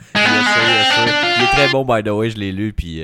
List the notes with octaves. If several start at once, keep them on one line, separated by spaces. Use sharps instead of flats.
G#3
B3
G#3
D4
C4
D4
D4
F4
G4
F4